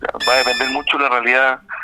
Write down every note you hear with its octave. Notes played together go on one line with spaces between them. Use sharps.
A6 D#7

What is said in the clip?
va a depender mucho de la realidad